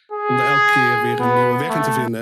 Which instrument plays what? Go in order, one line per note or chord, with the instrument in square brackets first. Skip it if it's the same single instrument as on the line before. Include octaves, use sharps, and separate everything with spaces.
[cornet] G#4
B3
A3